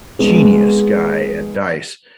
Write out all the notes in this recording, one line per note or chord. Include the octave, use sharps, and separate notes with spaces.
G#3 B3 D#4 G#4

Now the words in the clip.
genius guy at Dice.